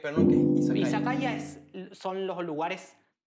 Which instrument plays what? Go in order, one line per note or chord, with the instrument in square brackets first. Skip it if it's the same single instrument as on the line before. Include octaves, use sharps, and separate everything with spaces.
[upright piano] F2 D3 G3 B3